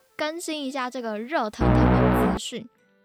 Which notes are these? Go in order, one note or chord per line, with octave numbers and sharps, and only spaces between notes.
B1